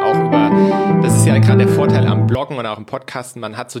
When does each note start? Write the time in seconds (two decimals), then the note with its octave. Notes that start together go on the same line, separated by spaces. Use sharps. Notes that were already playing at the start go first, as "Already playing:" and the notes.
Already playing: G4
0.13 E3
0.32 D4
0.51 G3
0.71 G4
0.90 E3
1.09 A2
1.29 A2
1.48 G3
1.68 E3
1.87 A2
2.06 A2